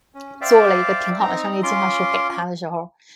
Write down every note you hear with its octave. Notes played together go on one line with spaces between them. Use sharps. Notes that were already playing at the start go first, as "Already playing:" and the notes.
C#4
C5 D5 E5 F5 G5 D6
C4 D#4 A#5
C#4 F4 C6 D6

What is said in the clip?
做了一个挺好的商业计划书给他的时候，